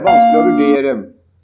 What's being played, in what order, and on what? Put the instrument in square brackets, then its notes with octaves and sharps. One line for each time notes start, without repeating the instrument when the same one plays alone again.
[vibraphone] A#3 [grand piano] F5
[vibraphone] D4
D4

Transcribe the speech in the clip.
Er vanskelig å vurdere.